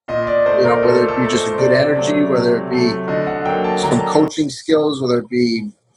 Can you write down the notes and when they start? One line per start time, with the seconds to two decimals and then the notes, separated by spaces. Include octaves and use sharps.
0.08 A#2 D#5
0.27 D5
0.46 A3 C5
0.65 A#4
0.83 A#2 A4
1.08 A4
1.21 A3
1.33 C5
1.58 C3 D5
1.96 F#3 A3
2.33 C3
2.70 F#3 A3
3.08 D3 D#5
3.27 F#5
3.45 F#3 A#3 G5
3.64 A5
3.83 D3 A#5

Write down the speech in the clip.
you know whether it be just a good energy, whether it be some coaching skills, whether it be